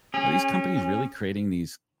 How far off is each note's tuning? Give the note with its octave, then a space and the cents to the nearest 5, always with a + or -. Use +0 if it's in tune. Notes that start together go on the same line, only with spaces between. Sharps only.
C#4 -20 G#4 -40